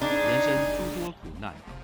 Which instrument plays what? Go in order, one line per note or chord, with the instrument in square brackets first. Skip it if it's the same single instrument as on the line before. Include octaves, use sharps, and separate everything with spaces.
[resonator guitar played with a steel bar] D4 [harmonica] D#4 G#4